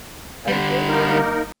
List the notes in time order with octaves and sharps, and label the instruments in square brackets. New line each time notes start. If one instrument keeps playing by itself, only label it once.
[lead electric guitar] D3 G3
[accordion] A#3 D#4 A#4